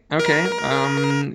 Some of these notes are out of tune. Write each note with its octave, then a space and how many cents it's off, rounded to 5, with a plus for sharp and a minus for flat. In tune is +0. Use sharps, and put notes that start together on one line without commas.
A#4 +25